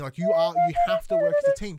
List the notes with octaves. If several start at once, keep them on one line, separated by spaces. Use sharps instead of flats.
E5
F5
F5
E5
E5
D5
D5
C#5